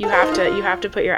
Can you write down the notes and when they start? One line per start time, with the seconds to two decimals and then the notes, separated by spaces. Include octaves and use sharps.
0.03 A4
0.13 C5
0.22 D#4
0.32 F4